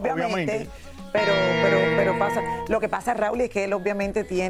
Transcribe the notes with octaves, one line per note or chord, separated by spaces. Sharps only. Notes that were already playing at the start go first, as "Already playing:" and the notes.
A#2 E3 A#4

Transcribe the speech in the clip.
obviamente, obviamente. Pero, pero, pero pasa. Lo que pasa, Raúl, es que él obviamente tiene.